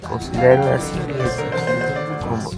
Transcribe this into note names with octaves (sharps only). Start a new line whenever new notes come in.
D2
C3
D2 F5
C3 G5
F2 D5
D3
D2
D3
D5
D2 C5
D3 A#4
C2 C5
A#2 C5
D2 C5
D3 D5
D2
C3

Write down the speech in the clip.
consideran a sí mismos como